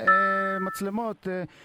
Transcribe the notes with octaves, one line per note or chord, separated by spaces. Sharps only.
E6 A6